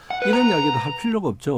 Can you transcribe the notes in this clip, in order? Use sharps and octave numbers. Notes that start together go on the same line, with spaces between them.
F#5
B4
A#5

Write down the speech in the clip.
이런 이야기도 할 필요가 없죠.